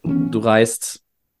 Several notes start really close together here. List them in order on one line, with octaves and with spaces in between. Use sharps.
E3 C#4 B3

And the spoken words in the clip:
du reist